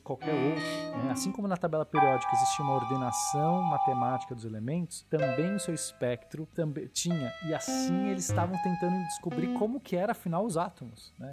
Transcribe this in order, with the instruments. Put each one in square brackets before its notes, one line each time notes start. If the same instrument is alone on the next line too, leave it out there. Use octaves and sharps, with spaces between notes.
[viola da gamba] E3 D4 D#4 [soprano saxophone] F#5
[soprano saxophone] D#5
[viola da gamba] C4 [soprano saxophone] C#4
[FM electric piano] G5 G#5 B5 D6
[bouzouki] C5 E5
[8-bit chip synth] E5
C4
G#2
G#5
B3